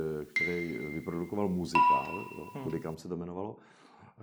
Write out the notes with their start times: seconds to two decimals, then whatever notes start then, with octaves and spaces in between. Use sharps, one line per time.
0.36 C7
1.75 B5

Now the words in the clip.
který vyprodukoval muzikál, hmm. kam se to jmenovalo,